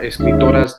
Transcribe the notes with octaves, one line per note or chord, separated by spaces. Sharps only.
D#2 D#3 G#3 C#4 E4 E5
E5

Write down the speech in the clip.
escritoras